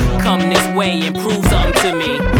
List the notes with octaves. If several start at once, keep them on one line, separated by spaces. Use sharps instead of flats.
F#3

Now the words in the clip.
Come this way and prove something to me.